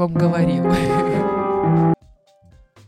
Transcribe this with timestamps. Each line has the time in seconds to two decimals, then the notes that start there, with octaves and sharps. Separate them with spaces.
0.15 F3
0.40 C4
0.64 G#4
0.89 G#4
1.13 G3
1.38 G4
1.63 E3